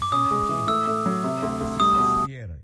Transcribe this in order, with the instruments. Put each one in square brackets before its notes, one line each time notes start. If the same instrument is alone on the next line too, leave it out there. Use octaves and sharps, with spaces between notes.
[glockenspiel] D6
[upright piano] C#4 [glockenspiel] D#6
[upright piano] G#3
E3
[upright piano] A2 [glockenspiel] E6
[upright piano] A2
F#3
C3
D2
D2
[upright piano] G3 [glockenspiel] D#6
[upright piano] B2